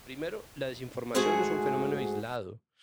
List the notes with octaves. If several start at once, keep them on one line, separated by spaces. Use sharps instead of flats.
G#2 G#3 A3 F#4 G#4 F#5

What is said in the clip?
Primero, la desinformación es un fenómeno aislado.